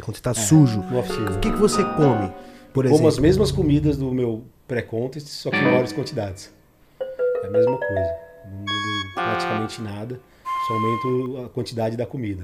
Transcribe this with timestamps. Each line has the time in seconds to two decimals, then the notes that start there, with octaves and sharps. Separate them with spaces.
0.54 F#3
1.10 F#4 G#4 A4 F5
1.43 B2 A#3 D#4 E6
1.72 F2 G#2 G#3 G4 A#5 D#6
2.01 B3 D4 F4 C5 C#5 F#5
3.24 A#1 F2 C#3
5.53 G#2 F#3 D5
5.65 D#4 B4
7.01 C5
7.19 B4
7.35 A#4
7.54 B4
7.67 A#5
7.82 D5
7.96 E5
8.67 C#6 G#6
9.17 F3 G4 F#5
10.46 C6